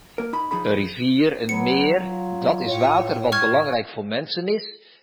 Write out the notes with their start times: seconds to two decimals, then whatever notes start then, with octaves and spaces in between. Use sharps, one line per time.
0.18 A#3 A#4
0.33 D#4 B5
0.51 F3 D#4 G#4 B5
1.49 F#3 B3 C#7
2.01 F4
2.67 A2 C#5
3.32 C#6 F6 G#6